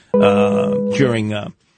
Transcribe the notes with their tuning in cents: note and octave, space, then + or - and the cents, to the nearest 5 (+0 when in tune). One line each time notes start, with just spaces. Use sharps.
G#3 -30 B4 +0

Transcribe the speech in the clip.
uh, during uh,